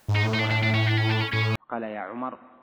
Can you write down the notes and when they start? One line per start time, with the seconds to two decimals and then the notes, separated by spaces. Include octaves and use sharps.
0.08 G#2
0.16 D#4
0.24 A2
0.34 D#4
0.39 D4
0.51 D4
0.63 D4
0.74 C#4
0.86 D4
0.97 C#4
1.09 D4
1.20 C#4
1.33 A2 C#4